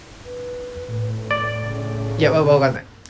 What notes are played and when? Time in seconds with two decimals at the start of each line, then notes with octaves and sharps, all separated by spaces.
0.25 B4
0.88 A2
1.31 D5
1.63 C#3
2.35 C3